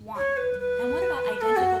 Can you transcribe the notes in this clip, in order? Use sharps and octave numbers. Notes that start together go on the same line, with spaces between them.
C#5
B4
B4
A4
F#4